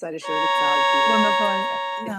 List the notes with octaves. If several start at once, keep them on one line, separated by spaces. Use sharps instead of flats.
C#5 A#5